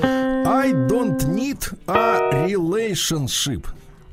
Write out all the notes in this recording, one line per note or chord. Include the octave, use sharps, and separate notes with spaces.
C4
F#4 A#4 D#5 E5